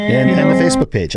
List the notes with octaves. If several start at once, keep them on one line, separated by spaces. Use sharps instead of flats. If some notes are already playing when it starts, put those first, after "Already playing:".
Already playing: G#3
C4